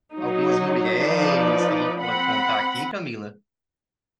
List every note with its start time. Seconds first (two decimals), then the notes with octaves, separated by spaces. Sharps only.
0.14 F#3 D#4
1.00 F3 D#4 B4 D5
2.00 C4 F#5 B5